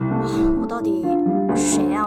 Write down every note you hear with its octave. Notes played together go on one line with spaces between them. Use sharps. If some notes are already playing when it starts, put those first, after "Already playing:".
Already playing: C2
A3
A2
A3
A2
D3 F4
G3
D2
D2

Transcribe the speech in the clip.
啊，我到底我是谁呀？